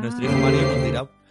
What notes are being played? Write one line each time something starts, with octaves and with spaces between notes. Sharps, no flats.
D#2 C#3 A3 G4 C5 C7